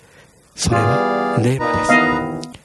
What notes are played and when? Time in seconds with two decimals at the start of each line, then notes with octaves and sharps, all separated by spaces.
0.72 E3 G3 B3 F4 G#4 D5 F5
1.59 A#2 D#4 B4 A#5
1.89 D#2 D#3 E3 B3 D#5 F5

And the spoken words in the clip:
それは霊魔です。